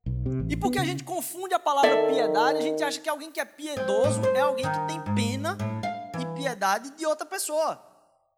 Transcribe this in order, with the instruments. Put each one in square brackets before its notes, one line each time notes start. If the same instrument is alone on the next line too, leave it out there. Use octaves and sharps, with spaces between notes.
[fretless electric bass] B1
C3
A1
B3
C#3
[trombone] D#3 [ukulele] A4 D5 E5
[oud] C4
A2
C5
D#3
G#2
A2
F5
E3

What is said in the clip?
E porque a gente confunde a palavra piedade, a gente acha que alguém que é piedoso é alguém que tem pena e piedade de outra pessoa.